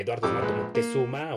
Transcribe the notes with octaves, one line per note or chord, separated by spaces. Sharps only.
F2 G3 D6 E6
A#1 G#3 B4
A#3